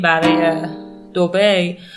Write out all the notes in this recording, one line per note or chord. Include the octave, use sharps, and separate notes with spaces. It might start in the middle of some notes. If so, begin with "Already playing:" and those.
G3 A#3 D#4 G#4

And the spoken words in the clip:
برای دوبی